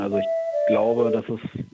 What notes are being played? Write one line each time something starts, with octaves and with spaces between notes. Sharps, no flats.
E5
D5
A4